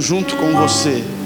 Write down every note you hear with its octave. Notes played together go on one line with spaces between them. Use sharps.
C#4
G#2 E4 F4 G5 D6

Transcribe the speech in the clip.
junto com você